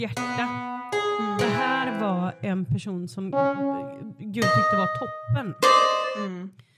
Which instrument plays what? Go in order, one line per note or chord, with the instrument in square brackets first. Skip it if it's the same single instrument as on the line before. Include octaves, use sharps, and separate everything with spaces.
[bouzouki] B3
G#4
E3 C4
[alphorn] C#4
[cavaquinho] D#5
C5 D5 D#5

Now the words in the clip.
hjärta. Mm. Det här var en person som Gud tyckte var toppen. Mm.